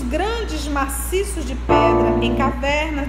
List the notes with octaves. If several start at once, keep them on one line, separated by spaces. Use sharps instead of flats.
A#2 A3 B3 D4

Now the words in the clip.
grandes maciços de pedra, em cavernas